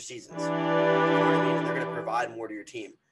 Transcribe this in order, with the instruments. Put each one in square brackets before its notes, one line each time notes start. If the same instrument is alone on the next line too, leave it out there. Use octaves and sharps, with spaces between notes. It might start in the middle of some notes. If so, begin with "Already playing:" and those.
[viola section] E3 D4 G4 B4 D5